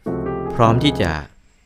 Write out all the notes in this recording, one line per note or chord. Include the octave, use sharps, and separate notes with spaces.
C#2 C3 F3 A3 C4 F#4
G4
G#4
C#2 C3 F3 A3 C4
G#4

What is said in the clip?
พร้อมที่จะ